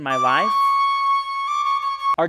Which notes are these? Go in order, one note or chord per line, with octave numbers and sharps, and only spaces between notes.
D6
C#6
D6
C#6
C#6
C#6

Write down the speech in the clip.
my life? Our